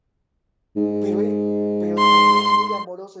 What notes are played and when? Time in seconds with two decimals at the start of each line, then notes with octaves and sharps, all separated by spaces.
0.76 G#2
1.98 C6